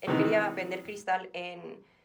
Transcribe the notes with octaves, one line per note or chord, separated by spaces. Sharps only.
C3 D#3 E3 B3 D#4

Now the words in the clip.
Él quería vender cristal en